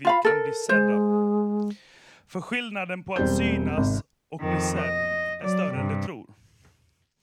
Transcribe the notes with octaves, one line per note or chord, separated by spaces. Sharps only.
F4 F5 B5
A4 A#4
G#3 C5
E1 G3 C4 C5 G6
G#1 C3
F2 D#3
D#5
F#3 D5
G2 C3